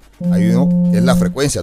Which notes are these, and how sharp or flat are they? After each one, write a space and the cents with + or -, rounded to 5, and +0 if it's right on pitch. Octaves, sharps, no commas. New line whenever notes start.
F3 +20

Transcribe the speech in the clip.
hay uno que es la frecuencia.